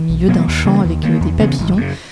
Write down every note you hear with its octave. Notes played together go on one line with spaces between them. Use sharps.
B1
B2 F#3 A#3
D#2
C#3 E3 A#3
D#2
D#3 A#3
E2
C#3 E3 B3
G#1
F#2 C#3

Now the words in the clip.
milieu d'un champ avec des papillons.